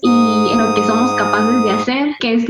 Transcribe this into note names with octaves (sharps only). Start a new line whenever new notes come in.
G#2 D#6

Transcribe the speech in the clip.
y en lo que somos capaces de hacer, que es